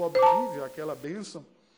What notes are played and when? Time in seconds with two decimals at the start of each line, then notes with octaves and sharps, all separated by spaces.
0.15 C5
0.19 D6
0.23 A5
0.26 A#5